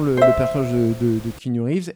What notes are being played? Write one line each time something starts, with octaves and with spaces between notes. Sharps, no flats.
C5 E5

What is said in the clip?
le, le personnage de, de, de Keanu Reeves.